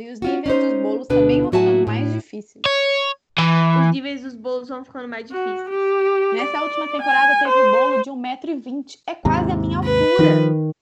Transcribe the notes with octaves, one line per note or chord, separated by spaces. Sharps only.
C#4 F4 F#4
C#4 D#4 C5
D2 B2 D4 B4
A2 F#3 F#4 E5 G#5 A5
A2
C#5
E3
F#4
G4
D5
G#5
C5
D#2 G#2 C3 A#5
B4
D#3 F3